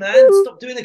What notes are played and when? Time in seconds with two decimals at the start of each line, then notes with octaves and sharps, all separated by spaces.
0.14 C5
0.29 G4